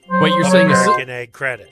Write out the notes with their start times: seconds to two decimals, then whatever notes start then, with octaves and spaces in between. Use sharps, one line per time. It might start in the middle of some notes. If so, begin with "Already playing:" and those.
0.09 F#3 C5
0.30 C5
0.39 F#3
0.50 C#5
0.69 B2 C5
0.84 C5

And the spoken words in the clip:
Wait, you're of saying assi- American Ag Credit.